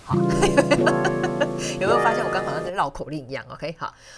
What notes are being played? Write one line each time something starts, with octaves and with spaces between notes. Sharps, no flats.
C#3 E3 G3 F4
B3 F4 G4 A4 C#5
F#4 G#4 A#4 D5 D#5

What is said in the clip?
哈，有没有发现我刚好像在绕口令一样？OK，好，